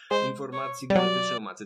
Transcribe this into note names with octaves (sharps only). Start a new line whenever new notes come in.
G#3 C5
C#5
G3
F#3 D5